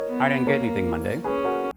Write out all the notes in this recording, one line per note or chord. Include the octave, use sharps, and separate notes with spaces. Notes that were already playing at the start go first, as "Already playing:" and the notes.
Already playing: A#4 C#5 D#5
B3
A#3 A#4 C#5
C#4 G#4 B4
F#4 A#4